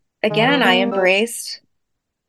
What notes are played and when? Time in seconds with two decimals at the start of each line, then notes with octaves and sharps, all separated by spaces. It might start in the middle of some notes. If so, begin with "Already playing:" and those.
0.30 D#3 G#3
0.47 F3 B3
0.64 A#3 B3
0.92 G3 E6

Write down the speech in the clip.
again, I embraced